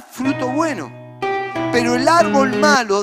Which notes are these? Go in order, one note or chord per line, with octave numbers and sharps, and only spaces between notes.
B2 D#4
G4
B2 E4
G#3
G#3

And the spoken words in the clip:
fruto bueno, pero el árbol malo